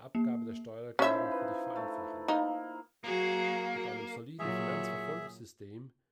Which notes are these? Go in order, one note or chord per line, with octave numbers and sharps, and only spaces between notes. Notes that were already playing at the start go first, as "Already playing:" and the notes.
A#3
F3 C#4 D#4 E4 E5
B4
A3
A#3 D#4
F#3 A#3 F#4 G#4
A#2 F#3 G#4 E5